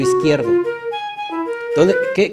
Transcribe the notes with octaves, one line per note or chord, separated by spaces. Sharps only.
F#4
A#4
F4
A#4
G#5
G#5
E4
A#4
A#4
B4
C5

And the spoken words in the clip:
izquierdo. ¿qué,